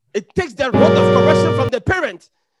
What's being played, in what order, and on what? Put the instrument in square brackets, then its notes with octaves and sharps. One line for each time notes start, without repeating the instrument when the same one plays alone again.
[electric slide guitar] G#2 B2 [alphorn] F#3 [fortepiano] G#3 G#4 [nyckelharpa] A#4 D5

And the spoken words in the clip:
It takes the rod of correction from the parent